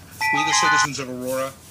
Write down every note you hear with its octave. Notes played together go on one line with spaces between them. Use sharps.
A5 B6 D7 D#7
G#5 D#6
C6 G#6 A#6 C7 F#7 G7
C6 D#6 F#6 A6